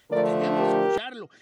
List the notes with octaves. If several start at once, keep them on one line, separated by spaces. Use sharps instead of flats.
D3 F3 A3 D4 A#4 D5
G4 A#4